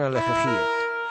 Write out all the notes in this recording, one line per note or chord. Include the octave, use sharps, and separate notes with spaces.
E4
A#4